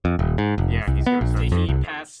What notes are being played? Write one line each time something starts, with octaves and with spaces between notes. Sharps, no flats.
F2
D#1
G#2
F1
C2
B3
A#1
F2
C2